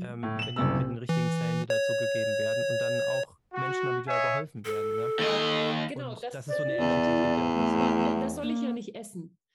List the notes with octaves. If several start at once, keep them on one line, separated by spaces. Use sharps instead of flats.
A2
E7 F#7
F#1 C2 E6
C3
E3
C#5
F#4
C#5 D#5 E5 G#5
A4
D#2 D#5
D5
E2
A3
A#3